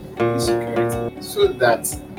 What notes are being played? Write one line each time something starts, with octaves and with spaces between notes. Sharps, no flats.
A#2
A#2
A#2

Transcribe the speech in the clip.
security, so that